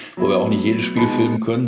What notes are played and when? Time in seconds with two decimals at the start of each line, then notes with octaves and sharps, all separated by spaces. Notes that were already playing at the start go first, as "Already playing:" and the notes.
0.17 F#3 B3 E4
0.96 B2 G#3 B3 D#4